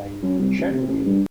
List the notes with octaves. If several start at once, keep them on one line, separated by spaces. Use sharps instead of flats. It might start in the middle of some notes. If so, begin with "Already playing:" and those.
F#2
C2
A1
C3
A1
G2